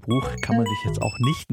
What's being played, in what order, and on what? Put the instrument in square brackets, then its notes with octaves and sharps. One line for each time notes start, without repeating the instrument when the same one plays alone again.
[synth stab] C#6
B1
C#7
A#3
B5
G#1
E7
C#6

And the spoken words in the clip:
Buch kann man sich jetzt auch nicht